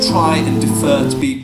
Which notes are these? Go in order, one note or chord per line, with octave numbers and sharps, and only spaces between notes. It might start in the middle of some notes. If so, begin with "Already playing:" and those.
Already playing: A3 C4
A2
F#3
A2
A3
A2
C4
C3